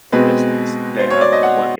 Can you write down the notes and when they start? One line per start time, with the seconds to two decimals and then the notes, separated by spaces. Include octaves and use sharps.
0.12 B2 G#3 C4 B4
0.99 C5
1.10 C#5
1.21 D5
1.32 D#5
1.43 F#5